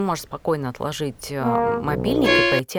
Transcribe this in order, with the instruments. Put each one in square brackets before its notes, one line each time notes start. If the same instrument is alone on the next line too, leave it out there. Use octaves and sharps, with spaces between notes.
[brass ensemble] A#3
B1
[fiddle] F4 C#5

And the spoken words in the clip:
можешь спокойно отложить э, мобильник и пойти